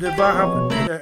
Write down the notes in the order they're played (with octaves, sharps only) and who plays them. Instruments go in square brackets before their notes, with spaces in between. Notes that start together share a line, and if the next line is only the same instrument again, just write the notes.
[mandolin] G4
[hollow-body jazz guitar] G4 A4 G5 [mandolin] C#5
[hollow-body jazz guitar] F3 G#4 D#5 [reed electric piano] B3 C4
[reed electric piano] B2
[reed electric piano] C#3 A#4 [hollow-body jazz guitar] A3 [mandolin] C4 E4 A#5